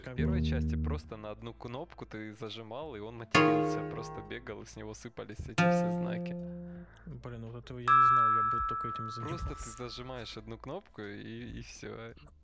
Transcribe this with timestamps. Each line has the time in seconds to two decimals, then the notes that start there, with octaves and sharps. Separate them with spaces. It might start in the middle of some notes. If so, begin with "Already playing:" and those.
0.18 D#2
3.35 D#3 F4 G#4 C#5
5.58 F3
7.88 D6 E6 G#6